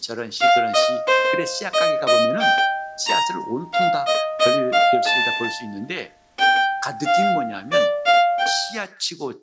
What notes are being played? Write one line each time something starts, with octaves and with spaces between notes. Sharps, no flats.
F5
D#5
C5
D#5
D#5
G5
A#5
F5
D#5
D#5
F5
A5
G5
F5
D5
F5
G5